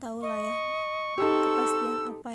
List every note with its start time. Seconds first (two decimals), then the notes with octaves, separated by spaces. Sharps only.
0.23 D#5 C#6
1.18 C4 D#4 G4 A4 E6